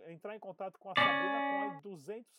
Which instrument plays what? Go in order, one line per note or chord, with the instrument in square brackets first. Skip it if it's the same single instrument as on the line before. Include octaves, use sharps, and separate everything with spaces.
[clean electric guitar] C#4 D5